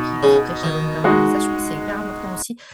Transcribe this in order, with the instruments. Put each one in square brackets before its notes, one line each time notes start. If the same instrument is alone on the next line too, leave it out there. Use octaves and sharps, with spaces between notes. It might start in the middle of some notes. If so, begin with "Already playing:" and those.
Already playing: [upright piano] B2 D#4
[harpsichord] C#3
D#3
[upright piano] G#3 D#4 F#4